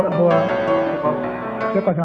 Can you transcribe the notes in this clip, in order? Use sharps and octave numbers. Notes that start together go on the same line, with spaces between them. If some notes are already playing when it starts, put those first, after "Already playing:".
Already playing: F#3
G3 D5
A2 C#5
B1 C#5
E3 C#5
D4
B2
B1
A3
A3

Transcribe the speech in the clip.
هو ثقة. ثقة